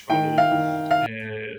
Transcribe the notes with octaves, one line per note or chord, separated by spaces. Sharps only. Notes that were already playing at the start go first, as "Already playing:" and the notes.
D#3 G5
F5
D#3
F5